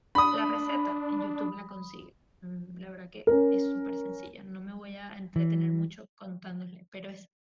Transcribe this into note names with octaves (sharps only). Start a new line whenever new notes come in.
D4 B5 D#6
C#4 A#4
E3